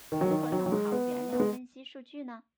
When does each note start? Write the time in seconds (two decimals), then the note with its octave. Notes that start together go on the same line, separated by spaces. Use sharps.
0.12 D#3
0.21 F#3
0.30 D#3
0.52 F#3
0.66 F#3
0.72 G#3
0.92 B3
1.33 B3
1.40 G#3